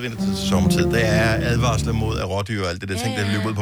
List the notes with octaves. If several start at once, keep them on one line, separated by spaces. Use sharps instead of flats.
D2 C3 G3
F3
E3
D3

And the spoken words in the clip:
vintertid til sommertid? Der er advarsler mod at rådyr og alt det der ting, der løber ud på